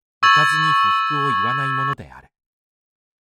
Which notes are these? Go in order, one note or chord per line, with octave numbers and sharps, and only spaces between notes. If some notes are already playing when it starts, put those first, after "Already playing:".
C#6 E6 G#6 A6 F#7